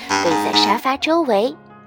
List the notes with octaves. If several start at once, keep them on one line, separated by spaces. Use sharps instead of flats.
G2
G2
G#2
G#2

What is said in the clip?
堆在沙发周围，